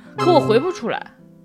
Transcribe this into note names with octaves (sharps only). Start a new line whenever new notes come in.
C3 G#4 C6 E6